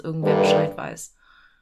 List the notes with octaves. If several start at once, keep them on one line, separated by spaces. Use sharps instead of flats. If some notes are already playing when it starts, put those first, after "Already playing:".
G2 D3 D#3 G3 A#3 B4